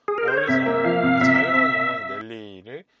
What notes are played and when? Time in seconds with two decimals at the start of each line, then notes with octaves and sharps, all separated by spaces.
0.08 G#4
0.18 A#4
0.28 C5
0.37 C#5
0.47 C3 E5
0.66 A#3
0.84 F3 F5
1.03 C3
1.21 C3 E5